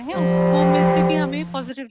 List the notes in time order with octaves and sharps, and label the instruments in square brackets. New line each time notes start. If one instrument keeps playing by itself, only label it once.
[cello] F3 [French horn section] G3 C5